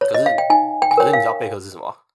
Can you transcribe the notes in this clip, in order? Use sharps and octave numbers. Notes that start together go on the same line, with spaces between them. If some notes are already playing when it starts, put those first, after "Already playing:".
C#5
D#5
F5
G5
D#4 G#5
G5
G#5
A#4 C#5 G5
F5